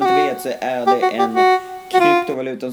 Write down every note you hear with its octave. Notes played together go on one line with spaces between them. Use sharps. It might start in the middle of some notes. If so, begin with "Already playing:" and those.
G4
F#4
G4
F#4
G4
F#4
F#4
F4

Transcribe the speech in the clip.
inte vet så är det en kryptovalutan